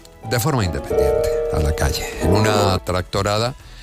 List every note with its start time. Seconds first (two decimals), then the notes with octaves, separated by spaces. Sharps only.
0.23 G5
0.61 F#2 C#4 F4
0.90 A4 A#4 D5 D#5 F#5
2.20 B3 D#4 E4 G4 A4 A#4
2.46 F#3 A3 C4 F#4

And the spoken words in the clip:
de forma independiente a la calle, en una tractorada